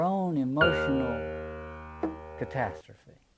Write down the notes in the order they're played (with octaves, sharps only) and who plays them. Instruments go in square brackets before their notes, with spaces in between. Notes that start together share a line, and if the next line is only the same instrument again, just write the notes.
[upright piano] D#2 F#6 [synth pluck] F6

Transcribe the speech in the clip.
own emotional catastrophe